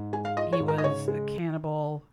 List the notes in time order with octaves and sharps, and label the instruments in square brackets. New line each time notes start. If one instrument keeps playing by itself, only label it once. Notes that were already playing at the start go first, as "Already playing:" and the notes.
Already playing: [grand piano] G#2
[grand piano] G#3 [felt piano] G#5
[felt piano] F5
[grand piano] F4 [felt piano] D#5
[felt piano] C#5
[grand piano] G#2
[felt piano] A#4
D#5
[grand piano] C#3 [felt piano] C#5
[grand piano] G#3